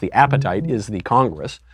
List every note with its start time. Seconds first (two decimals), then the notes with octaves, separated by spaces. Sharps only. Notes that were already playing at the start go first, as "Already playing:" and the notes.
0.27 C#3
0.61 E3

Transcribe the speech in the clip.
The appetite is the Congress.